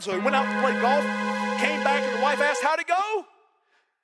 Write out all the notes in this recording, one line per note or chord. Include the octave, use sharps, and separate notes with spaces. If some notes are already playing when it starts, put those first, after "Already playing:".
G#3 B4 C5 G#5